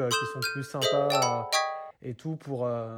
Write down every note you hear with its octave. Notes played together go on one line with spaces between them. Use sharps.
A4 C6 D#6 G6 E7 G7
F6 G6 D#7
G#4 A4 C5 D#5 E5 D#6
D5 G5 A5 E6
F#5 B5
D#5 G5 C#6 D#6 G#6 B6